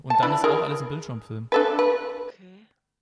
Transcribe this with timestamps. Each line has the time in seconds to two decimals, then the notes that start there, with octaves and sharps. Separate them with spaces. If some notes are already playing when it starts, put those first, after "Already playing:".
0.10 A5
0.23 E3 D4 B5
0.44 G#4 A#4
1.52 D4 A4 B4
1.79 B4